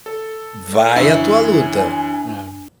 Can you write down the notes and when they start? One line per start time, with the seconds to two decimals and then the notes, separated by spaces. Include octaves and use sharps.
0.06 A4
0.96 F#2 E3 D4 E4 G#5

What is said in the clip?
Vai a tua luta. É.